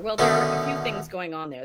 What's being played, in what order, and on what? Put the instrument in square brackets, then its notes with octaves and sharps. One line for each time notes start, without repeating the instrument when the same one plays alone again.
[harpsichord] B2 D3 D#3 A3 C#4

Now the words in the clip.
Well, there are a few things going on there.